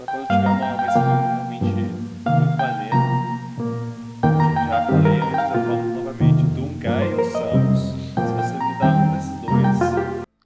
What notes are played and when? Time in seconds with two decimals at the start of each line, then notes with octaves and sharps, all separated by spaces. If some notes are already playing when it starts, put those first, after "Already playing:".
0.08 G5
0.30 G2 G3 A#3 F5
0.46 A#5
0.63 G5
0.79 G5
0.88 F5
0.96 C3 F3 A#3 G5
1.61 G2 F3 A#3
2.26 C3 D#3 A#3 F5
2.59 G5
2.92 C3 F3 A#3 A#5
3.58 A#2 A#3
4.23 F2 D#3 A#3 G5
4.40 A#5
4.56 G5
4.72 F5
4.89 G2 D#3 G3 C4 G4
5.05 A#4
5.22 A#5
5.34 G5
5.38 F5
5.54 A#2 A#3 F4
6.20 F2 C3 D#3 A#3
6.86 G2 F3 A#3
7.02 C5
7.19 A#4
7.35 D#5
7.51 F2 C3 G3 C4
8.17 A#2 F3 A#3 G5
8.39 G5
8.61 A#5
8.82 F2 D#3 G3 C4 G5
9.48 F2 C3 G3 A#3 A#5
9.64 G5
9.81 F4
9.97 G4